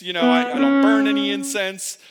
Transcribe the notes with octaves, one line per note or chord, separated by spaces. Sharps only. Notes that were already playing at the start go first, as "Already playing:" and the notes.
B3
C#4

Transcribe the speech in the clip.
You know, I, I don't burn any incense.